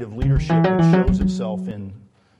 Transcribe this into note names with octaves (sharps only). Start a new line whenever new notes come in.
C#3
D#3
E3
F#3
E3
F#3
F#3
F#3